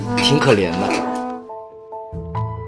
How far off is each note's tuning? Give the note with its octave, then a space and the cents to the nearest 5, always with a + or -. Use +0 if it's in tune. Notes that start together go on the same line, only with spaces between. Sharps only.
B3 -30
B3 +15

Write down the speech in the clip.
挺可怜的。